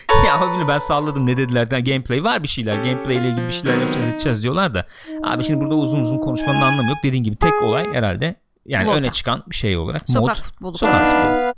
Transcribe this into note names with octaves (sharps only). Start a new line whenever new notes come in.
A4 B4 C#5 A#5
C#4 G4 A4 C#5
F4
F3
C3 D#3 F#3 B3 C4
D#4
D#4
G#5
G#4
B3 D4 D#4 B4 F5